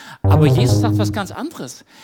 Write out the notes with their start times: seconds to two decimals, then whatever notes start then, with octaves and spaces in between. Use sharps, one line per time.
0.24 G2
0.35 D#3
0.47 C3
0.58 B2
0.69 G#2